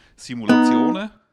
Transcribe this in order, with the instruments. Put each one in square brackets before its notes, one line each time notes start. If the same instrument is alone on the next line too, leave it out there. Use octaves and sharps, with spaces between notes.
[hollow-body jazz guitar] B3 [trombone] D#4